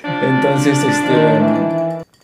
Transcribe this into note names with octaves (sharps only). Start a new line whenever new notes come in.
F3 D4
D#3
E3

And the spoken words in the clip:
Entonces, este, um,